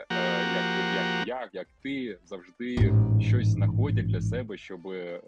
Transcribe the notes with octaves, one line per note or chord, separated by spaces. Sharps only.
F3 A#3 F#4 G4 F#5 A#5
A1 G#2